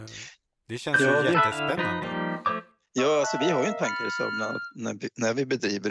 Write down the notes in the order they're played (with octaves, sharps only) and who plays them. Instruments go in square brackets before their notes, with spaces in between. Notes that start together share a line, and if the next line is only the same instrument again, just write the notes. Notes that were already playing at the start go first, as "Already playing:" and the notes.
[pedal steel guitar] D4 B4 G6
A4 B4 E5
D3 E4 F5
F3 D#4 B4
F3 G3 A#3 D#4 G4
F3 A3 C5 C#5 D6
[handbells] D#5 C#6 E6
[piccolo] E5 [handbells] A5 F#6
[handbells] A#4 D#5 F5
[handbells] B5 A6 C#7 [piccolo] F6